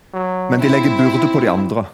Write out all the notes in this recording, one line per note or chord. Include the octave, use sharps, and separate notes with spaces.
F#3
C4 E4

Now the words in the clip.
men de legger byrde på de andre.